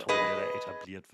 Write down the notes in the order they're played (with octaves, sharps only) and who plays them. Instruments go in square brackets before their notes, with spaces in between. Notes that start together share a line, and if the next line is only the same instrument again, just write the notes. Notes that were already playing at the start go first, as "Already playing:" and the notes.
[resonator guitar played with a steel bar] G#4 B4 D#5